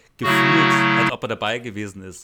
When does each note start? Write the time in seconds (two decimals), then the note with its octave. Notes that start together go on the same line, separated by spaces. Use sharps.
0.23 C#3 F#3 A3 E4 F#4